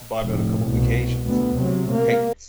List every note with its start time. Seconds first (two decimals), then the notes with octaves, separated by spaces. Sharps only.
0.23 F1 A2
0.64 C2 B2
1.26 D2 B3
1.58 C3 F#3
1.92 A#3